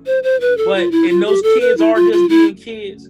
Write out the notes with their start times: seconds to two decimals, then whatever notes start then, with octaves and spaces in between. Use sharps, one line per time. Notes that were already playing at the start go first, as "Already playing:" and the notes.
0.06 C5
0.23 C5
0.41 B4
0.58 A4
0.75 F4
0.91 E4
1.09 F4
1.27 G4
1.43 A4
1.60 B4
1.77 E4
1.95 F4
2.13 F4
2.29 E4